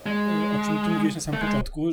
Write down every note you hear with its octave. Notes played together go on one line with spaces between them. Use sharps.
G#3
A3
G#3